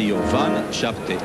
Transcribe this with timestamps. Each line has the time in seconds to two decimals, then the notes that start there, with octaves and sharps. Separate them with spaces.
0.13 G#2 A3 D#4 F4 D#5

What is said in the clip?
Iovan, 7.